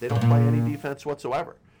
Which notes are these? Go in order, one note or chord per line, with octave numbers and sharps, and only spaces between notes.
A#2
G2
A#2